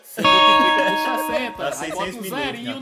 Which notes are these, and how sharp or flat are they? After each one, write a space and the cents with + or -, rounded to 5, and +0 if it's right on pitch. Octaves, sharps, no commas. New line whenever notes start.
D#4 +0 C#5 +0